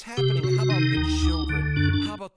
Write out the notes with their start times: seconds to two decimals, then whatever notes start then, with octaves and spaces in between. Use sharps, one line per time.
0.17 C3 G4
0.43 C3 F#4
0.60 F#4
0.70 D#3 D#4
0.97 D#2
1.22 D2
1.49 D3
1.76 F#2 D4
1.93 D4